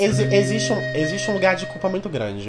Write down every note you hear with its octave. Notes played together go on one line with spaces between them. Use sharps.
C3 D#5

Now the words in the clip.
Exi- né? existe, um, existe um lugar de culpa muito grande.